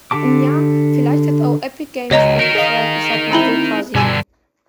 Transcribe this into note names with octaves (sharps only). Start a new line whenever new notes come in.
D3 G4 A5 D6
C#2 F#4 C#5 D#5 A#5
D#4 A#4 D7
G#4 D#5 F5
C4 E4 A#5 B5 G7
G2 B2 D3 G#5 E6